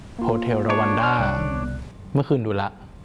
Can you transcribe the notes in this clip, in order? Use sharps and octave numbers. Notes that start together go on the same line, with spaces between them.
A#3 F4
D4 C#5
C6 F6
C2 D5 F#6